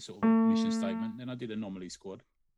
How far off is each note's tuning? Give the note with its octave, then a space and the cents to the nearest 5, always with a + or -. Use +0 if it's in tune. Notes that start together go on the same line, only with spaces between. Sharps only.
A3 +40